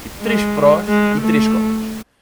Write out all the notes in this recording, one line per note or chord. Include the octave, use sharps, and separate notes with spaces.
G#3
G#3
A3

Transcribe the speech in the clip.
Tipo, três prós e três contras.